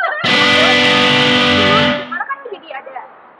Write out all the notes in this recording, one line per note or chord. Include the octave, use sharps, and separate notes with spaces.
B3 D4